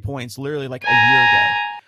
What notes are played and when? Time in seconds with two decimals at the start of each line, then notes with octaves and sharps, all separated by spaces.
0.84 G#5 A#5